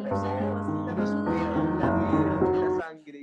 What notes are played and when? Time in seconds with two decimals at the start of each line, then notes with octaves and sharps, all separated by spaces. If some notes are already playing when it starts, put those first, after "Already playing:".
Already playing: G#3
0.11 G2
0.40 G#3
0.68 D#3
0.98 G#3
1.26 E2
1.56 D#3
1.83 F#1
2.13 D#3
2.41 F#3